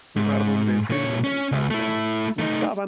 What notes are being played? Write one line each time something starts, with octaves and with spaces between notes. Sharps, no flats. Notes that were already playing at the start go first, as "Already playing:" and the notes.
G#2
A#2 C#5
C#4
C#2
A3 E4
A3 D#4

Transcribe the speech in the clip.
lugar donde el crimen organizado no, no estaba,